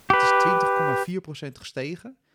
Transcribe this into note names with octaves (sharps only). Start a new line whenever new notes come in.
G4 B4